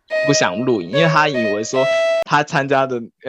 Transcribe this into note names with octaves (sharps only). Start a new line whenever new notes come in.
D#5
C#5
D#5
E5